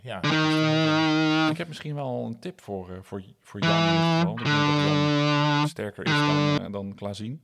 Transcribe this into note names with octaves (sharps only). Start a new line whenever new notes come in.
D3
D#3
E3
D3
D#3
D3